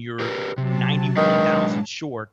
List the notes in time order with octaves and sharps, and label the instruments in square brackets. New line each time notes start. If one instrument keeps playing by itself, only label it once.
[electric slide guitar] G4 A#4 B4
[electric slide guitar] C3 [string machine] F#3 A5
[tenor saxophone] D#3 [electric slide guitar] G#3 D4 B4